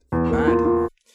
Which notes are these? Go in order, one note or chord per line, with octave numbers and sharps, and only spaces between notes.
E2
A#3
F4
F4